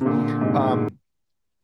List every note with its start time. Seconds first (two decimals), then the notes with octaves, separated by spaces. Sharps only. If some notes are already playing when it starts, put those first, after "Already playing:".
0.01 C3
0.05 A#2 D3
0.41 G#2 C3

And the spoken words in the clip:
thing. Um.